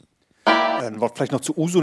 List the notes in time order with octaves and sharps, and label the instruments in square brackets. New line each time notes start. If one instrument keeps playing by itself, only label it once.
[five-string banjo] A#3 E4 G4 D5